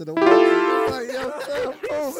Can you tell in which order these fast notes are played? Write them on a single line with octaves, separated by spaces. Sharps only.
E4 G4 F4 A4